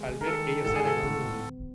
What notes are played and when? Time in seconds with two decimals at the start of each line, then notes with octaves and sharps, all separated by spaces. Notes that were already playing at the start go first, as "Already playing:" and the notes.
Already playing: G#3
0.21 A#4
0.26 D#3 A4
0.64 G#2 A4
0.75 G#4
0.85 A4
1.03 A2